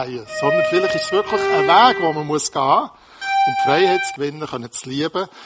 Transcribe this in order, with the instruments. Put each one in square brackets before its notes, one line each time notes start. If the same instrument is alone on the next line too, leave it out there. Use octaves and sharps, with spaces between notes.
[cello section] D#5
G4
[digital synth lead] G5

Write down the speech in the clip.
sondern vielleicht ist es wirklich ein Weg, wo man muss gehen um die Freiheit zu gewinnen, können zu lieben